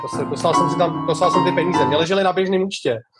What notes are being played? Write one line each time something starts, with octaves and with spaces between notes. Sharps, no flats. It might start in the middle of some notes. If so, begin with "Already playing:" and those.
Already playing: A#5 C6
C2 A#2 F3
F#2 D3 F3 B5 C#6
F#2 D#3
C#6
C#2 C#3 F3 A#5 C6
G#2 D#3 A5 B5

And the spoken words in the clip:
To se, poslal jsem si tam, poslal jsem ty peníze. Mě ležely na běžném účtě.